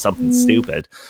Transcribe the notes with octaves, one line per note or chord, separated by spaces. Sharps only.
B3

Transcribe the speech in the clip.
something stupid.